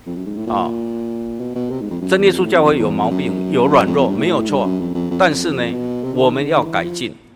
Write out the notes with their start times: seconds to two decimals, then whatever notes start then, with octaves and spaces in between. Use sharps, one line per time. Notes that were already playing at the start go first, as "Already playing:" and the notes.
0.06 F2
0.16 F#2
0.26 G#2
0.37 A2
0.47 A#2
1.40 B2
1.55 B2
1.70 C3
1.81 G#2
1.91 F2
2.01 F#2
2.18 E2
2.32 F2
2.43 A2
2.53 F2
2.64 F2
2.79 E2
2.95 F2
3.10 F#2
3.87 F2
3.98 F2
4.08 G2
4.18 A2
4.49 G2
4.64 F#2
4.80 F2
4.95 F2
5.11 F2
5.21 F#2
5.32 F2
5.73 B2
6.04 C3
6.14 D3
6.24 D#3
6.43 D3
6.55 D#3
6.66 E3
6.81 F3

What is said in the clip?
啊，真耶稣教会有毛病、有软弱，没有错，但是呢，我们要改进，